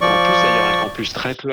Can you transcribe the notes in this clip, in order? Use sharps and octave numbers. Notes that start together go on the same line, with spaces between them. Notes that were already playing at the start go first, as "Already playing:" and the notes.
F3 D5 C#6